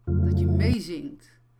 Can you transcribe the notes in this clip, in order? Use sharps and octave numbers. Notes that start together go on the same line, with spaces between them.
F2 C#3 F#3 A3 F4
F4
F4
E4